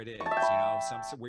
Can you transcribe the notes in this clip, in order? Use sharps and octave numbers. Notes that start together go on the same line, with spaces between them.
C#6
A5
E5
G5
B5